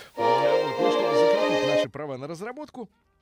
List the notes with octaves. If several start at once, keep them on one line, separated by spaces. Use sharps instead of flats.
C4 F4 G#4 A#4 D5
C5
A#3 D4 F4 G#4 C5
A#4 D5
D4 G#4 C5 D#5